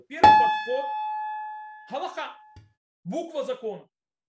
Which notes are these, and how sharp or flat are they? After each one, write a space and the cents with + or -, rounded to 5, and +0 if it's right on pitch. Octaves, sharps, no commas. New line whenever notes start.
G#5 +45